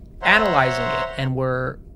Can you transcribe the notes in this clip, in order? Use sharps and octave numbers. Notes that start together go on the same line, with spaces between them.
C5 C#5 E5 F#5 A#5 C6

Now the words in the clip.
analyzing it and we're